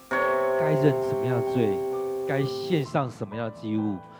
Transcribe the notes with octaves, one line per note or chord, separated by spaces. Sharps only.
C3 C#5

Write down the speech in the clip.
该认什么样的罪，该献上什么样的祭物，